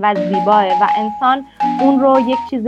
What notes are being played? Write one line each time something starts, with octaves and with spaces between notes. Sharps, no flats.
F#3 A#3 D4 D5
G#5
A#5
G#5
G#5
F3 B3 D4 G#5
F#5
A#5
A#5